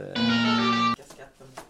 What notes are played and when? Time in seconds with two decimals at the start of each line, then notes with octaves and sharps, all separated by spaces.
0.16 A#2 B4
0.30 A#4
0.45 A4
0.59 G4
0.73 G4